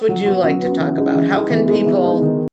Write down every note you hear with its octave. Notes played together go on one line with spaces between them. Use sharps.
F#3
B3 F#4
F#3 C#4
B3 F#4
E3
G#3 D#4
E3
G#3 D#4
E3 B3
G#3 D#4
E3 B3
G#3 D#4
D#3